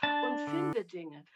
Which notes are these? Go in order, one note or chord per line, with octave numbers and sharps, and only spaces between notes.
D4 A5
D3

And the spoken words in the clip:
und finde Dinge.